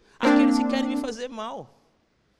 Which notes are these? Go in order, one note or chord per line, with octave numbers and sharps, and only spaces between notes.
A#3 C4 D4